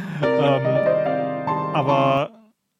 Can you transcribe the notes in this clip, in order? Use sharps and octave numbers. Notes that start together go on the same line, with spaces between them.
C3 A#4 D5
D#3 G3 D#5
D5
C5 D#5
C3 D5 F5
D#3 G3 A5 C6
C3 A5 C6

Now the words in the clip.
ähm, aber